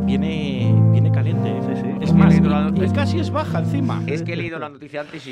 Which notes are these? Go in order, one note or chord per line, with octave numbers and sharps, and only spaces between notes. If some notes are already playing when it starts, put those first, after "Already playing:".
Already playing: E2 C3 G3 A#3
A2 E3 A3 C4
C3 G3 A#3
E2 E3 G3 A#3
G2 F3 A#3
A2 E3 A#3
A#2 F3